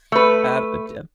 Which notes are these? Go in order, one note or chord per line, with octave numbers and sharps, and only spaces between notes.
A3 B4